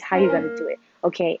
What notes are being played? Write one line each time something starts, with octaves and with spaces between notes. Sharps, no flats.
C#4
C5
A#4
C#4
A#3